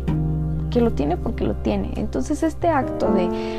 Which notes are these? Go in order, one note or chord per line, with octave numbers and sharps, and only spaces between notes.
D#3 C4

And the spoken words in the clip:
Que lo tiene porque lo tiene. Entonces este acto de,